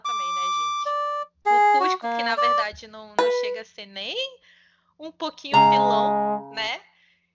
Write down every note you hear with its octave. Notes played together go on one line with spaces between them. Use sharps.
D6
D5
G#4
F#4
A#3
D5
B4
C#3 G#3 A#5